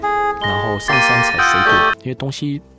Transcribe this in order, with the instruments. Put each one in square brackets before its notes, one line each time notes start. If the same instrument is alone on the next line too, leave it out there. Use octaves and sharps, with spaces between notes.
[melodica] G#4
[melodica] G#3 [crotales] A#6 G7
[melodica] A#3 G4 C6 [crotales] A6 D#7
[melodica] F4 F#5 G5 [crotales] D#6 E6 G6
[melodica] A3 G4 D5 [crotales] G6 A6 G7